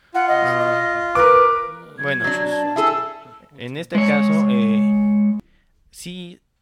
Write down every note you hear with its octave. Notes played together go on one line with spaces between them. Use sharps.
F4 F#5
D#5
A#4 B4 D6
G#6
F#3 D4
A5
E4 G#4 A4
G#3 C#5